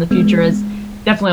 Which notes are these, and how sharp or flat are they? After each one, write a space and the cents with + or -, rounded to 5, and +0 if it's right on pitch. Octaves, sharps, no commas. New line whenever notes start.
G#3 -10 B3 +0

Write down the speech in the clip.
the future is definitely